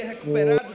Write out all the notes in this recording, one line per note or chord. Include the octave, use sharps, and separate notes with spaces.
D3